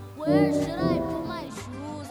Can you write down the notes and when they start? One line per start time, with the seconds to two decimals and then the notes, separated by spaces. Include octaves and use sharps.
0.26 F#2 D#3 D4
0.76 E2 C3 F3 E4